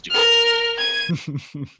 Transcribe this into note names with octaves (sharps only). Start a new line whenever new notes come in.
A#4 F6
G#6 D#7